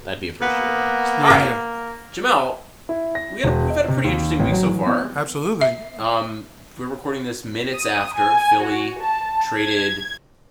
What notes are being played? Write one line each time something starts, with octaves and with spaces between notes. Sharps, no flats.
A#3 B3
E4
A#6
E1
D#5
C3
D#2
A1
F#3
E3
B3
E5
D#6
G#5
F#4
A5
G#6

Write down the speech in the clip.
That'd be appreciated. Yeah, all right, yeah. Jamel, we had a, we've had a pretty interesting week so far. Absolutely. Um, we're recording this minutes after Philly traded